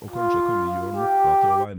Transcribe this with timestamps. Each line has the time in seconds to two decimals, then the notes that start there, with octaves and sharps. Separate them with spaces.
0.11 F4
0.97 G4